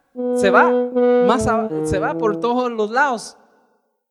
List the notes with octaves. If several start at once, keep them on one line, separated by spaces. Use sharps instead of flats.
B3
B3
A3
D#3
E3